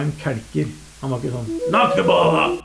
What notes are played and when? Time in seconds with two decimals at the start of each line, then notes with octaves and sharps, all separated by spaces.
1.47 E4
1.60 B4
1.73 C#5
1.88 C#5
2.03 B4
2.20 A#4
2.31 D#4
2.45 F4